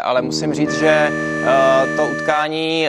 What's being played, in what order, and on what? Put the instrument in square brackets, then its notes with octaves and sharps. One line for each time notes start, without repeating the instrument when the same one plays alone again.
[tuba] D#2
[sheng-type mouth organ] D5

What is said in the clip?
ale musím říct, že uh, to utkání